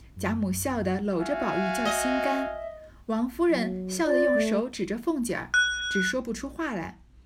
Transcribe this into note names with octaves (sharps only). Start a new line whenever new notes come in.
F#2
F#4 E5 F5 G#5
D#5
F#3
F4 D5
A3
F#6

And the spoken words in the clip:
贾母笑得搂着宝玉叫心肝。王夫人笑得用手指着凤姐儿，只说不出话来。